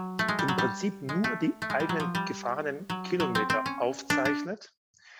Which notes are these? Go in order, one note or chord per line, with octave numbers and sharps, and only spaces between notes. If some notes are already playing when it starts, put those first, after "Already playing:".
Already playing: F#3
A3
G#3
G3
F#3
G3
G#3
A3
A3
G#3
G3
F#3
F3
G3
F#3
F#3
C4
C4
C#4
D4
D4